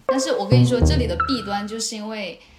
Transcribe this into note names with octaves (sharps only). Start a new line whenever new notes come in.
C5
B2
D#2
E6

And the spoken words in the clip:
但是我跟你说，这里的弊端就是因为